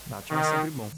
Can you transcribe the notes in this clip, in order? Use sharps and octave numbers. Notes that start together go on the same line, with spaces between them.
D#3